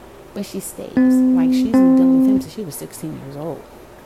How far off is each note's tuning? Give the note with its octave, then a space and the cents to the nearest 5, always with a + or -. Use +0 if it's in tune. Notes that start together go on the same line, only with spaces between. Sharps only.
C4 -35
C4 +0